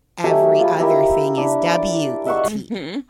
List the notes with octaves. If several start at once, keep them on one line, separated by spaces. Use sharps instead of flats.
F#3 A3 G4 G#5
F4 G#4 B5
E4 G4 A#4
D4 E4
D5 D6
G#3 E5 F#5 C#6